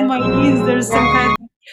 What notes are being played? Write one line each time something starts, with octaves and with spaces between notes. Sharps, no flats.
A#1 B2 F#3 G#3 C4 E6
D2 G#3 B3 C#6 D#6 C7